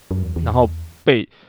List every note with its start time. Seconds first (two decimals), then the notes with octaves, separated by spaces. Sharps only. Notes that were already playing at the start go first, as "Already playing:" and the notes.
0.11 F#2
0.23 E2
0.36 E2